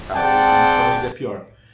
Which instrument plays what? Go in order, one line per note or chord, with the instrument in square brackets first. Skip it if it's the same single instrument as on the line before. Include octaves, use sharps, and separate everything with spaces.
[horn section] C4 G#4 D5 F#5 G5 A5